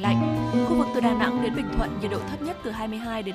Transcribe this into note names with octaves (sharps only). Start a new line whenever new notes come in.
A#2
D#4
B3
B3
B3
B3
B3
B3
D3
D3
D#2
D#2
G2
G2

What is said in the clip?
lạnh. Khu vực từ Đà Nẵng đến Bình Thuận nhiệt độ thấp nhất từ 22 đến